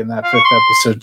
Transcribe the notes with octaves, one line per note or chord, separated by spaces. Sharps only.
F5
C#6
C6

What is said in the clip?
in that fifth episode